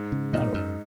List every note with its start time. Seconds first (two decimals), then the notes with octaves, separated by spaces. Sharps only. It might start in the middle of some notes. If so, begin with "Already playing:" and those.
Already playing: G#2
0.12 C#3
0.33 A#2 D#4
0.54 F#2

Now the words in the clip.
なるほど。